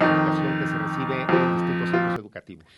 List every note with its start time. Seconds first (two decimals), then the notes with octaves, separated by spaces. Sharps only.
0.01 F2 D#3 D#4
1.29 F2 F3
1.93 F4